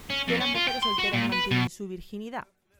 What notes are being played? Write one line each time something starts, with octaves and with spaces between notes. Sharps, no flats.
C#4
F2
C#4
F4
G5
C6
F#4
A#2
B4
B2